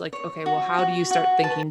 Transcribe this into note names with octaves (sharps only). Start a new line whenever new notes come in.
C#5
F#4
F#4
F#4
B4 A5